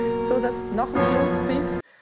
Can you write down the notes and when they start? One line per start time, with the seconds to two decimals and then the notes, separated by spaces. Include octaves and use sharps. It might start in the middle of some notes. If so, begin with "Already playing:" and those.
Already playing: B2 F#3 A#3 A#4
0.94 F#1 F2 F3 B3 F4 C#5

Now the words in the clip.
so dass nach dem Schlusspfiff